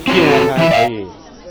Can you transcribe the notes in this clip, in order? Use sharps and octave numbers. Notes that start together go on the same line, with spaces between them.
C4 C#4 F#4
A4
E3 E4 E5
D5 F5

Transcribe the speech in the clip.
祭呢，它可以，